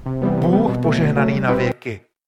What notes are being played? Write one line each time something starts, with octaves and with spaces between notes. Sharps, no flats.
C3
E3 G3 B3
C3
E3 G3 B3
B2
F#3 A3
B2
F#3 A3
G3
C4 E4 G4 B4